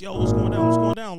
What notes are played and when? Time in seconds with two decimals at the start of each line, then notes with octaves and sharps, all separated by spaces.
0.14 G#1 A#2
0.57 A#2 E4